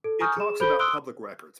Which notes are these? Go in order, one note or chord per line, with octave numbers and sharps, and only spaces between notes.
A4
G#5 A#5 C#6 D#6 F6 G6
G#4 E7
A4 C5 B5 G6 D7 G7
C6 D#6 E6 F#6 D7 G7